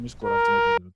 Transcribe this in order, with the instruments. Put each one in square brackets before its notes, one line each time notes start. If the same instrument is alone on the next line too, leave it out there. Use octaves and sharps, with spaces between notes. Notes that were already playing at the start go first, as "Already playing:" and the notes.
[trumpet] A#4